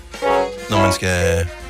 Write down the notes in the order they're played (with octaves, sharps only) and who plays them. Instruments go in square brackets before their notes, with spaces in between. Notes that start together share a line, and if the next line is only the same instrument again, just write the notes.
[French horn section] F#2 C#3 F#3 C#4 [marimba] B4
[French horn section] B2 F#3 C#4 E4
[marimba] B4